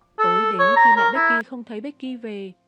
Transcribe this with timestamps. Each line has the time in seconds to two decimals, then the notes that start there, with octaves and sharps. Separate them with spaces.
0.19 A4
0.59 C#5
0.76 A#5
0.97 A#4
1.15 E4